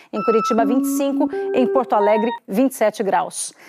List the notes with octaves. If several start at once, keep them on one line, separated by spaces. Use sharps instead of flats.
E6
C#4
G4
A#5